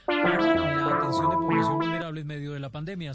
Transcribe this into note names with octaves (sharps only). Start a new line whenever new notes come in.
D4 F4
D3 F3 E4
E4
F2 E4
D3 F3
F2
E3 A3
E4